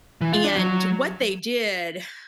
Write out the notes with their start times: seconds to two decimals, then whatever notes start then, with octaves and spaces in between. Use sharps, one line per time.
0.21 E3
0.33 F4
0.44 D4
0.56 F#3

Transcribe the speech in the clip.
And what they did